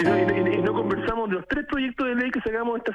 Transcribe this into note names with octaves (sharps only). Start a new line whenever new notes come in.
A2 F#3 D#4 F4 G4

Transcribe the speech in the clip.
Y no, y- y- no conversamos de los tres proyectos de ley que sacamos esta